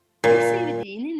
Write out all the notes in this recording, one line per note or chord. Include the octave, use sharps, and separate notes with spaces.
A#2